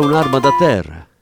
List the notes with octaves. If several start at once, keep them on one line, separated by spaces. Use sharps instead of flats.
C5 D6
C6
F4 D6
C6
F4 B5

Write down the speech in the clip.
un'arma da terra,